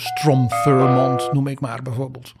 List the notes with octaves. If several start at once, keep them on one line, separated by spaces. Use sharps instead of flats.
F#5
D5 F5 D#6 C7 C#7
F4 B4 D#5 F#5 D6